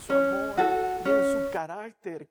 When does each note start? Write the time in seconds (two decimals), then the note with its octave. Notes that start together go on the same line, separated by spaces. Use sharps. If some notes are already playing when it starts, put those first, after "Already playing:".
0.10 C#4
0.57 F#4 A4
1.05 C#4